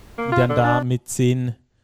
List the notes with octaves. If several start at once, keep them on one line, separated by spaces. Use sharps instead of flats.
A#3
F4
D3
D4